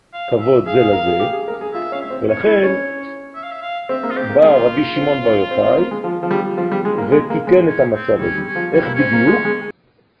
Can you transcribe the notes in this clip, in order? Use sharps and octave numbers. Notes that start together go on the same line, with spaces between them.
F5
E5
G#4 F5
G#4
A#4
G#4
G4
G#4
A#4
G#4
F4 E5
C#4 F5
E5
C4
C#5
E4
C#4
E5
F5
E5
F5
C4 E5
A#3
F4
C4 G4
A#3
G#3 F4
A#3
C4
C#4
C4
C4
A#3
G#3
F3
F3
G3
F3
G3
G#3
A#3
G#3
A#3
G#3
C#4
C4
G3 C#4
G3
C#4
F3
G3 C#4
A#3 E4
C#4
C4
A#3
G#3
G#3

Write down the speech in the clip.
כבוד זה לזה, ולכן בא רבי שמעון בר יוחאי ותיקן את המצב הזה. איך בדיוק?